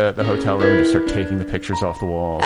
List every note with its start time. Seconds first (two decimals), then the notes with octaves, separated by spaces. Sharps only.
0.20 C#4 G#4 A#4
0.60 E4 G4 A#4 B4 E5 G#6
1.07 D4
1.73 A#5